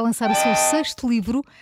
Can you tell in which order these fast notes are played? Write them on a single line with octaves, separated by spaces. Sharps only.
G5 A5 D#5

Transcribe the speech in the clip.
lançar o seu sexto livro,